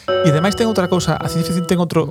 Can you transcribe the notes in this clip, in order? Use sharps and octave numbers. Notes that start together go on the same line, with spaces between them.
G2 F#4 C#5 E6
E3